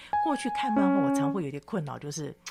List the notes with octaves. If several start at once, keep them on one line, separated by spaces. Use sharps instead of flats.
G#5
C#4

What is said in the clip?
过去看漫画，我常会有点困扰，就是